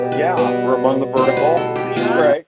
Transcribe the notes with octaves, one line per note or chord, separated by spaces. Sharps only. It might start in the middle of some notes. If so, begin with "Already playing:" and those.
Already playing: B2 G3 B3 G4
B4
B2 G3 B3 B4
B2 G3 B3 C5
B4
A4
G4
B2 G3 B3 F4